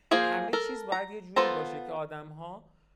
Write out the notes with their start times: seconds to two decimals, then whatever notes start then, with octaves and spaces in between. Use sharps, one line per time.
0.11 F3 A#3 F4 G#4 C5
0.53 A4 A#4
0.92 A#5
1.36 B3 F4 A4 C5 A#5